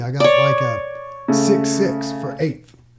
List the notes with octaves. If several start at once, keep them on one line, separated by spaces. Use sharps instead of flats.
C#5 D5
C#3 A3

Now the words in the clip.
I got like a six six for eighth.